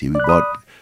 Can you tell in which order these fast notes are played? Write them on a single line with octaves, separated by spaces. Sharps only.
D5 F#6 B5 D#6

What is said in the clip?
He brought,